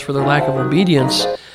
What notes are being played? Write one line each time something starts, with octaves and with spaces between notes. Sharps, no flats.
D2 D#3 E3 F4 D5 E5
G4 C5 E5 F#5 A5
C3 D#3 F#3 D#6 F#6
G5
B1 A2 D#4 B4 A#5 C6
G#4 B4 C5 D5 D#5 F5